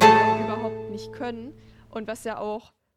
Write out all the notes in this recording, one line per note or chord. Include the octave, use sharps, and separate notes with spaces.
A2 A3 G#4 A4 A5